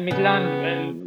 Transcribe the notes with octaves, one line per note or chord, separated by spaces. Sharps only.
C#3 B3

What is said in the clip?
Midland, el,